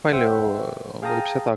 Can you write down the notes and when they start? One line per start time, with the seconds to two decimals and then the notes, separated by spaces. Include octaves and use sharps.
0.13 C5 E5 F#5 G5
1.02 G#4 F5 G5 A5 A#5 D#6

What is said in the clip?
palju võib seda